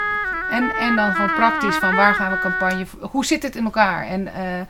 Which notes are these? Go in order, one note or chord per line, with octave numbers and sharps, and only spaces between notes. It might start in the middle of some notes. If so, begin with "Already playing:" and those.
Already playing: G#4
F#4
E4
F#4
A4
A4
G#4
F#4
E4
E4
D#4
C#4
D#4
F#4
A4
G#4
F#4
F#4